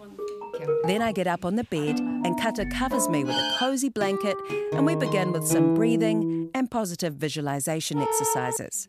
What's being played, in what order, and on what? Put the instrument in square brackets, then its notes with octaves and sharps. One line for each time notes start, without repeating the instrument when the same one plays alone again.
[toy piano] G#4
A#5
B4
A#4
G#5
C#6
[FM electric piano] B3 [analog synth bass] D4 [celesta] E7
[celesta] D#4 E5 A#5
[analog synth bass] F#1 [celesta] A6 C#7
[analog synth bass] A3 [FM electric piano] D4 C5 E5 [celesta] B5
[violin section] G#5 F#6 G6 [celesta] A#5
[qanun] G4
G#4
D#3
C6
E3
[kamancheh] A4 A#4